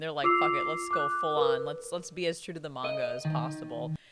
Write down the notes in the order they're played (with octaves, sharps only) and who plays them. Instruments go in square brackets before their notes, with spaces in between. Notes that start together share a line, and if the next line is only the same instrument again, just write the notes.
[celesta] F4 D6 E6 C7 F7
D6 F#6
A#4 B4
[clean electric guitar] D#5
D#3